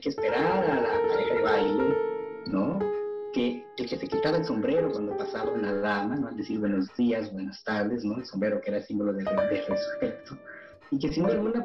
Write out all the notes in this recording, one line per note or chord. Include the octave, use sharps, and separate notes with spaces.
A4
A#4
A4
A#4
A4
A#4
A4
A#4
A4
A#4
A4
A#4
A4
A#4
A4
A#4
A4
G#4
A4
G#4
G4
G#4
D#5
D5
D5
D5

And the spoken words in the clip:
que esperar a la pareja de baile, ¿no? Que el que se quitaba el sombrero cuando pasaba una dama, ¿no? Al decir buenos días, buenas tardes, ¿no? El sombrero que era símbolo de, de respeto. Y que sin duda alguna,